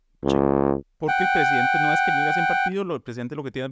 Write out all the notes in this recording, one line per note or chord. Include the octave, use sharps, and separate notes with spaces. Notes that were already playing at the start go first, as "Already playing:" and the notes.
C#2
F#5 G5